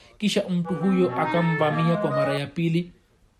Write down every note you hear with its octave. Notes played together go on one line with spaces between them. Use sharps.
E3
C4
B2
D#4
A4
B2
A#3
G#3
D#5
E3